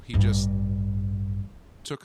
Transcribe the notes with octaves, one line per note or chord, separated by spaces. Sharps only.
A1 G2